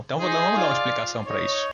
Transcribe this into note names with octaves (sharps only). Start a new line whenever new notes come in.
D#4 G#4 C5
F4 D5
D#4 C#5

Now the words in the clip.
Então dar, vamos dar uma explicação para isso.